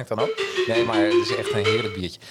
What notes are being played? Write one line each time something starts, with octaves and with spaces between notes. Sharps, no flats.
A4
G4
F#4
F4
E4
F4
G4
G#4
A4